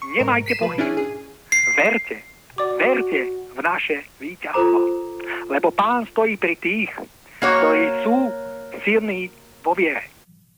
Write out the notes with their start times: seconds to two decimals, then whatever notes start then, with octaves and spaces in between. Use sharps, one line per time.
0.02 C#6
0.19 G#2 A#4
0.46 B6 C7 D#7 E7
0.61 F3 B4
0.78 C#4 D4 E4 G#4
0.97 G#4
1.52 C7
2.58 F#4 D5 D6
4.53 F4 A4 C5 A#5 D6
7.42 A#3 F#4 C#5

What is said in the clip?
Nemajte pochyb, verte, verte v naše víťazstvo. Lebo pán stojí pri tých, ktorí sú silní vo viere.